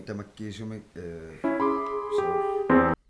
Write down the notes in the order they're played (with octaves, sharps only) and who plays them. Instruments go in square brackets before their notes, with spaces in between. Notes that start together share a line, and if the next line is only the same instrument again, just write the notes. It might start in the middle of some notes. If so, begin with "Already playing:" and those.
[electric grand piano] C#4 E4
[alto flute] G#4 [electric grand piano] B5 C6 D6
[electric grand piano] G4
[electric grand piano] E2 [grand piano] C4